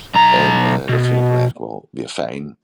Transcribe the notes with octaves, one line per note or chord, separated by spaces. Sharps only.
B1 A#5
B2